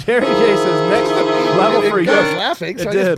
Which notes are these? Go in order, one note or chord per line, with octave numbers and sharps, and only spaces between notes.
D#3 F3 E4 G#4
D#3 C#4 D4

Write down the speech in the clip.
Jerry J says next level it, for it got Yoke. us laughing, so It I guess.